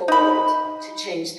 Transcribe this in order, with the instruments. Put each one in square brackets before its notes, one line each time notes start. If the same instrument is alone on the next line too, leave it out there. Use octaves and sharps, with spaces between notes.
[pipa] D#4 B5